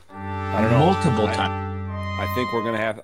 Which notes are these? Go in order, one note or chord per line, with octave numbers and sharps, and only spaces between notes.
F#2 G3 D4 G4 A4
D#5 C6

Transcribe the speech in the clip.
I don't know. Multiple I- times. I think we're gonna have.